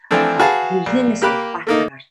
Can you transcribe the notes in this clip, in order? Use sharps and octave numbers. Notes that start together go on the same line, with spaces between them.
E3 F3 A3 C4 D4
F#4 G#4 B4 F5 A5
A#1
A#3 G4 B5 F#6
A3 A#3 D#4